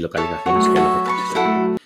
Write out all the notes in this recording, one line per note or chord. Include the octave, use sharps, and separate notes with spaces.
A4 C#5 E5 A5
F#3 C#5 F#5 C#6
A3
F#3
F#4 A4 C#5 E5
B4 A5 C#6
F#3 E4 A4 F#5
A3
F#3